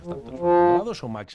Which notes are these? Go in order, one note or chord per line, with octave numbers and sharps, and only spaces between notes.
F3
C#3
A#2
C3
F3